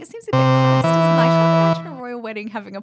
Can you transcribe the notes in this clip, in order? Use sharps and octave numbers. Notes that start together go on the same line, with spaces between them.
C3
E3